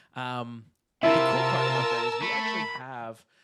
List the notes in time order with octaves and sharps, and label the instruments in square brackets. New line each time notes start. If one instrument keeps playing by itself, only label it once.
[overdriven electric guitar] C3 [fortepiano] E4 [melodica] F4 [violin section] A#4 A5 E6
[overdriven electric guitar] A3 [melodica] B5